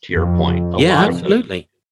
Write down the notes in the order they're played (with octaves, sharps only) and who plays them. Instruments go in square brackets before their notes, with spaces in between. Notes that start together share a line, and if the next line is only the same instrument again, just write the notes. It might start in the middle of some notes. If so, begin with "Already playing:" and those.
[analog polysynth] F2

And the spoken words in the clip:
To your point, yeah, absolutely,